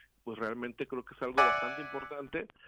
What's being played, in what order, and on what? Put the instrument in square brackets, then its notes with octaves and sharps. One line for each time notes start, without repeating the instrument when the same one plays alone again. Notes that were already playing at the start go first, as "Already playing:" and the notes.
[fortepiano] D5 E5 F#5 G#5 D6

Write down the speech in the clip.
pues realmente creo que es algo bastante importante